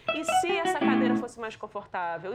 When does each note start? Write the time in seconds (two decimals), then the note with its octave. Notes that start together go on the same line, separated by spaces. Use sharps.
0.09 E5
0.29 E5
0.32 F#5
0.49 G4
0.65 F#4
0.81 B2 A3 C#4 E4 G4
0.93 G4